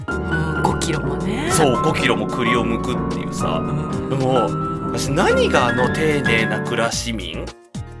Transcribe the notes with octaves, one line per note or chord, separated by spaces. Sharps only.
E1 D#2 D3 F#3 F6
F#6
E1 D#2 D3 F#3 F6
E1 D#2 D3 F#3
E1 D#2 D3 F#3 E6
C6
F2 D3 F#3 A#3 C#4
F2 D3 F#3 A#3 C#4 C#6
F2 D3 F#3 A#3 C#4
F2 D3 F#3 A#3 C#4 D#6
G2 D#3 G3 C4
G2 D#3 G3 C4 E6
G2 D#3 G3 C4
G2 D#3 G3 C4 F6
A#6
G#6
G2 D3 F#3 A3 A6
G2 D3 F#3 A3 G#6